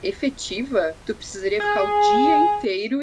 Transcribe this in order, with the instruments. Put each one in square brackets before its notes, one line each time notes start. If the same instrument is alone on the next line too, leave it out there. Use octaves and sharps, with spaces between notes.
[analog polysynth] G#4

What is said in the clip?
efetiva, tu precisaria ficar o dia inteiro